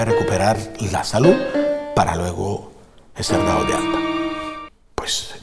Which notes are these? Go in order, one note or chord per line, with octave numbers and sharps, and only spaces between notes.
E4 A#4
C4 D#4 C5 C#5
D4
G2 D#3 D#4 E4 D6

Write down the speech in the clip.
a recuperar la salud para luego ser dado de alta. Pues